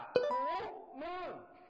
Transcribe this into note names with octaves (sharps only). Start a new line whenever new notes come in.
B4
D5
B5